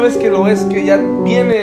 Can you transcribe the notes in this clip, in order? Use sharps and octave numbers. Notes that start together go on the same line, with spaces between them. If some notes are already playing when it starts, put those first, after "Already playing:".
Already playing: C#4 C#5
G4
G3
F#4
D4
B3
F#3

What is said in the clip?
vez que lo ves que ya viene